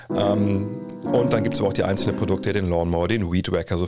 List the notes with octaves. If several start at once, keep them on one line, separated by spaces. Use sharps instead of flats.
D#3 G3 B3 E4
F#2 D3 F3 A#3 C#4
B2 G3 C4 D#4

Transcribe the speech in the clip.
Ähm, und dann gibt es aber auch die einzelnen Produkte, den Lawnmower, den Weed Wacker, so